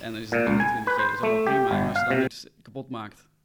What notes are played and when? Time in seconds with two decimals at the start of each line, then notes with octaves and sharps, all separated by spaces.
0.32 A#2
0.47 C#2
0.60 G#5
0.87 B4
0.99 C5
1.23 A3
1.47 G4
1.71 G1
1.96 F5
2.10 C3